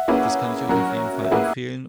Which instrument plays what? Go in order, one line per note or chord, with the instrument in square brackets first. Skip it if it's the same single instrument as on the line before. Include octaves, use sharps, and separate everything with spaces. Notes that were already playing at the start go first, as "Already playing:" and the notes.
Already playing: [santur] E5 F#5
[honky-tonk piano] A#3 C#4 E4 G#4 B4
F#3 C#4 F#4 A#4
[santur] E5
[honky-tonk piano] A#3 E4 G#4 B4 [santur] F#5